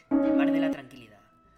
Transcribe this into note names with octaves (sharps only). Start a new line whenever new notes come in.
C#4 D#4